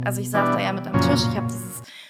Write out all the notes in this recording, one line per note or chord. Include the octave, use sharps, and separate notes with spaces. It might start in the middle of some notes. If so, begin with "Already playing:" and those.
Already playing: B2
E3 G3 B3 D4
F#2 A#2 C#3 F3 A#3 C#4
A#2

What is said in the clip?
Also ich saß da ja mit am Tisch, ich habe dieses